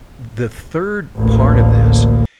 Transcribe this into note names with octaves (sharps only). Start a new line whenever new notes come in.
A1 D2 A#3